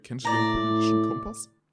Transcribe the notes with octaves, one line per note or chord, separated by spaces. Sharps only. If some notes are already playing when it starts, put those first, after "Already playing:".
A2 D5 A#5